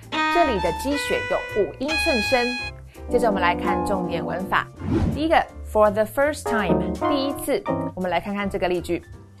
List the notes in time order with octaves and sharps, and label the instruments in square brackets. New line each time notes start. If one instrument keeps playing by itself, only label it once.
[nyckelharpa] D#4
A5
B4
G#5
[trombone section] F3 B3 D4
[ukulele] F4 G#5
[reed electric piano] G#4 D5 F5 A#5
F3 F#3 A3 D#4
D#4 F4 D#5 F#5 C6 C#6
E3 C4 C#4 D#5 A#5 D6